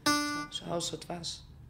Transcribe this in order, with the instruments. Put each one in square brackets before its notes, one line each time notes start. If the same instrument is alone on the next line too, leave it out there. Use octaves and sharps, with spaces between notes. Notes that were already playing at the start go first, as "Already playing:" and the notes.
[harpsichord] D4